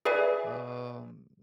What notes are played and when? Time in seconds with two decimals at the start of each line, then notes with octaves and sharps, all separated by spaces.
0.05 G#4 B4 D5 E5 G#5